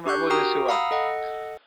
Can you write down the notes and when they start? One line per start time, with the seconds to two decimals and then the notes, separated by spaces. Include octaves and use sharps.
0.06 D4 G4 C#6 F#6 G6
0.30 F#4 G4 A#4 G5 A#5 D#6
0.68 F5 F#5 A#5 B5 D#6 E6
0.91 A4 D#5 F#5